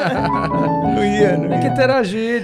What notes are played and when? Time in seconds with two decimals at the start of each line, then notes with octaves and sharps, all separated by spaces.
0.16 C#2 A5
0.29 B5
0.33 C#6
0.50 C#3 E3 A3 D4 B5
0.67 A5
0.84 C#2 F#5
1.18 C#3 E3 A3 D4
1.51 B2 F#5
1.69 F#5